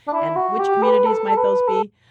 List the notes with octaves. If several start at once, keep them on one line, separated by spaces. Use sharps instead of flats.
D4
E4
F#4
G4
B4
A4
A4
B4
A4